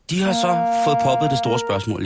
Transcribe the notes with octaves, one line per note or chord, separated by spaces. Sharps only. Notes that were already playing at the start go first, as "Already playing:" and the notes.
A#3
A#4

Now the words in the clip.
de har så fået poppet det store spørgsmål,